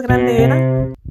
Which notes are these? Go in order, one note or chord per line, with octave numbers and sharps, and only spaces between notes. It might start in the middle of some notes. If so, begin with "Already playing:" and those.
B2
C3